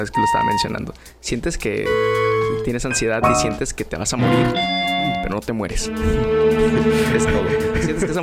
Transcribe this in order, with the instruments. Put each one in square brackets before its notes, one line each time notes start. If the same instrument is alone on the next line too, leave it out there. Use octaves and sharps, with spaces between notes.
[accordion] A#5
[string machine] A2 C6 G#6 [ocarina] A4 [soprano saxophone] B4 [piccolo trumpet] C#6
[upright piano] G6 D#7
D2 D3 D#5 C#6 E6 D#7
[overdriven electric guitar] B2 D#3 [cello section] F4 B4
[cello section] F#3 C#4 [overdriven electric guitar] F5
[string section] D#2 A3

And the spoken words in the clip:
vez que lo estaba mencionando. Sientes que tienes ansiedad y sientes que te vas a morir, pero no te mueres. es todo. Sientes que vas a